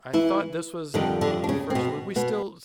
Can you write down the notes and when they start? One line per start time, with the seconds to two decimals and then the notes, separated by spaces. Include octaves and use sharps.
0.13 E3 E4
0.94 F2 D3 D#3 G3 D#4
1.21 D3 D4
1.44 D4
1.49 C#3 C#4
1.70 C4
1.75 B2 B3
2.16 B2 B3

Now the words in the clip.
I thought this was uh, a first. We we still